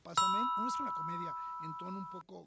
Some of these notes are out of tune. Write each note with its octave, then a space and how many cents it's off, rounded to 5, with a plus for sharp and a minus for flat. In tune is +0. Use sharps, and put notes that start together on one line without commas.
B5 -5 E6 +0